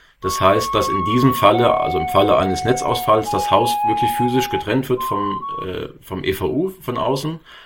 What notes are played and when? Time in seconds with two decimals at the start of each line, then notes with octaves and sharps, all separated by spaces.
0.23 C#6
1.53 F#5
2.39 F#5
3.25 G#5
4.98 C6
5.41 C#6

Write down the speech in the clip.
Das heißt, dass in diesem Falle, also im Falle eines Netzausfalls, das Haus wirklich physisch getrennt wird vom, äh, vom EVU von außen